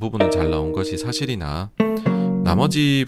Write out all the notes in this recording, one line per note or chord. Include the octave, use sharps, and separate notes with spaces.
D#4 A#4 D5 E5
A3
C#3 F#3 A#3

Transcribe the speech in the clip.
부분은 잘 나온 것이 사실이나, 나머지